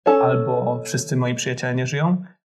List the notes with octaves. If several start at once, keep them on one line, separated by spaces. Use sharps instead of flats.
C#4 A4 C#5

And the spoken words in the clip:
albo wszyscy moi przyjaciele nie żyją,